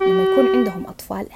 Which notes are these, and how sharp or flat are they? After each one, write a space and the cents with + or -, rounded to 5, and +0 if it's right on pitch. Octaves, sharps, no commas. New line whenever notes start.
G4 -45